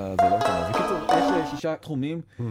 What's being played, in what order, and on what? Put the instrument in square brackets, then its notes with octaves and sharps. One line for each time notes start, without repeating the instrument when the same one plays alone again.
[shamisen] F5
G#4 E5
A3 E4 D#5
C#4 D5 F#5
D4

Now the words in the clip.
זה לא משנה אז בקיצור יש אה, שישה תחומים